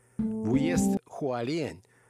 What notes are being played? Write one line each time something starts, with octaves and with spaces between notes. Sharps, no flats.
A3
C4
G3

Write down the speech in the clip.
в уезд Хуалиэнь